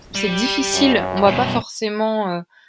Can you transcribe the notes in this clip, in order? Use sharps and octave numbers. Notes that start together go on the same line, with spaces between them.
G3
F#2
G2 B2